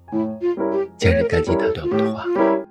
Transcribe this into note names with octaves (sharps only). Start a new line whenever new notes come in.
A2 E4
F4
G3 C#4 E4 A#4
G4
A2 A#4
C#5
A#4
A4
G3 C#4 E4 A#4
A4
F4
A2 G4
F4
G3 C#4 E4 G4 A#4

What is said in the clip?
家人赶紧打断我的话，